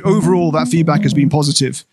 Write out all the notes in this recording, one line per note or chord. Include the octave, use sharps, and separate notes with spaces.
E3
B3
B3
B3
E3
G#3
E3